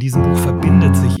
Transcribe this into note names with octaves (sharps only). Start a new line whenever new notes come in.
F2
F#2 C3